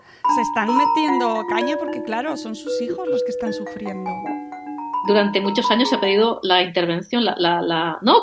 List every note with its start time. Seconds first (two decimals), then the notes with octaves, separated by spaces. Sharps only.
0.24 B5
0.29 D4 A#5
0.68 A#4 A#5
0.76 B5
0.85 A#5
1.08 F4 F#5
1.35 F5
1.48 F4
1.61 D5
1.88 D#4
2.28 D#4
2.67 B4
3.07 B4
3.46 D#4 D#5
3.66 F5
3.86 F#4 F#5
4.06 G#5
4.26 D4 F#5
4.52 F#5
4.66 D4
4.78 A#5
4.93 B5
5.05 D#4 A#5
5.44 A#4 A#5
5.64 B5
5.85 G#4 A#5
6.04 F#5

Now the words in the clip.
se, están, metiendo caña porque, claro, son sus hijos los que están sufriendo durante muchos años se ha pedido la intervención, la, la, la, ¿no?